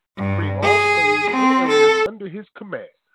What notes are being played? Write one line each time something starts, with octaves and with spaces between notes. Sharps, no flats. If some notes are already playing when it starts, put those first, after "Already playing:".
G2
G#4
C4
A4